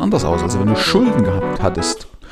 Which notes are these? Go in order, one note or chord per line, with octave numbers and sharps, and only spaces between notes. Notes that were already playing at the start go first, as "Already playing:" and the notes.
E4
C#3 F#4
F#3 B3 G#4
B2 B4
F#3 A3 D4 C#5
E2 B4
D3 A3
D2
D3 F#3 B3
F#3
B3 E4 G#4 A4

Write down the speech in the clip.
anders aus. Also wenn du Schulden gehabt hattest,